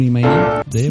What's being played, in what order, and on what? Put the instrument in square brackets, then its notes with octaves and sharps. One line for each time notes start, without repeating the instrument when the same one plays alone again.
[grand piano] C2 A#2 A3 D4 F4 [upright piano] A4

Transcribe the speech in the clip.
email de Sí.